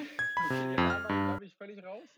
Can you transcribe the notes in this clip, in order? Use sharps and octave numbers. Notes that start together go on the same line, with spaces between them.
G#6
B5
C3
F2
F6
G2